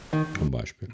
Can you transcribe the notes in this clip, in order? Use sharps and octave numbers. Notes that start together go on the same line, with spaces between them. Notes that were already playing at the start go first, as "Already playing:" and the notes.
D#3